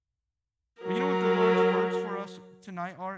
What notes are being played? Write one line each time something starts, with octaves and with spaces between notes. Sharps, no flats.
F#3 A#4